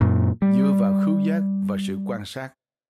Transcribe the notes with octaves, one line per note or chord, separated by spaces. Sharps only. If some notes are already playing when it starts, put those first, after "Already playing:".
F#2 A#2
G3